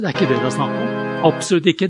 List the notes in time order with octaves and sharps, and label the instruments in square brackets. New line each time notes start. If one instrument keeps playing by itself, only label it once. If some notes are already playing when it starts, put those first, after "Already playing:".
[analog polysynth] C3 E3 G#3 C5 G#5 G6